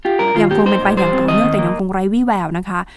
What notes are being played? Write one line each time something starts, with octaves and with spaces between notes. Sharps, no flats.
F4 G4
G2 A#4
D#3 F4
A#3 G4
D#4 C5
A#2
G3 C5
C4
D#3 D#5
D#3
A#3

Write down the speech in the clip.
ยังคงเป็นไปอย่างต่อเนื่องแต่ยังคงไร้วี่แววนะคะ